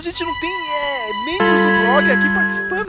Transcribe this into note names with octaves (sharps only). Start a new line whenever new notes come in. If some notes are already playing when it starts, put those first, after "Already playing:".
B5
G3 F4 A4 G#6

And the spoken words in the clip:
gente não tem é, membros do blog aqui participando,